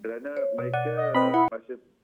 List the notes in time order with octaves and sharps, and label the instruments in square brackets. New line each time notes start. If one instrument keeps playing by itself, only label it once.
[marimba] C5 C#5
B2
[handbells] D5 [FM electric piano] F#5
[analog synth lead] D#5
[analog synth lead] C4 [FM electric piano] B4 D#5 B5
[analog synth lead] E4 [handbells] F#5